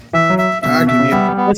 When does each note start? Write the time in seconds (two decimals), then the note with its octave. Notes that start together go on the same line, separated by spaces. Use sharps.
0.13 E3 E5
0.30 F#3
0.38 E5
0.62 B2 E5
0.75 B2
0.87 B2 E5
0.99 C#3
1.12 G3 B3
1.28 G3
1.37 B3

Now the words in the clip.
Ah, qué bien.